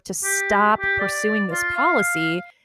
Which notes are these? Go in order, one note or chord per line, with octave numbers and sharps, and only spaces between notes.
G4
G4
D5
F4
F5